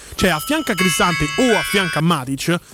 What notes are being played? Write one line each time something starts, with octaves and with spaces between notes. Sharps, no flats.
E6 G7
C#6 G#6 C7 C#7 E7 F#7
G#6 B6 C#7
F#6 G6 C7 D7
C#7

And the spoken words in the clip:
Cioè, a fianco a Cristante o a fianco a Matic,